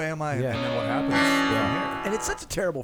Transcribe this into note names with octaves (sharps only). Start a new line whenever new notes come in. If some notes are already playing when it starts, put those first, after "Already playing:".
C#4 D#5
B2 E3 D4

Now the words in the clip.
am I Yeah. and then what happens Yeah. from here And it's such a terrible